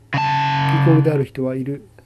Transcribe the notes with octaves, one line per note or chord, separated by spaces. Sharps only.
C#3 A5